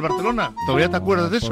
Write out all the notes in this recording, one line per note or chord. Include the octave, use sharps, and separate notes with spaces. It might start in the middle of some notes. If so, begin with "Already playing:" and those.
F#4 B5
B5
B5
A#5
F4